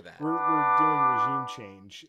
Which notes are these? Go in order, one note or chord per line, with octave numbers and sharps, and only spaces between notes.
D4 B4 F#5 D6